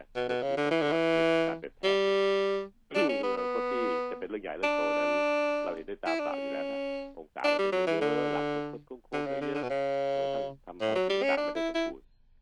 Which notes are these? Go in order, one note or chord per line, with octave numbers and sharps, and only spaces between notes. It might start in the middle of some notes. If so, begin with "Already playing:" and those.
B2
B2
C#3
D3
E3
D3
E3
G3
D4
C#4
B3
B3
D4
E4
D4
C#4
D4
G3
F#3
E3
D3
D3
C#3
D3
D3
B2
C#3
A2
F#3
G3
C#4
D4
E4
E4